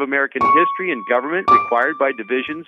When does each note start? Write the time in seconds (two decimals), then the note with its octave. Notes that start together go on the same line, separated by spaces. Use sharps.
0.41 C#6
1.48 D6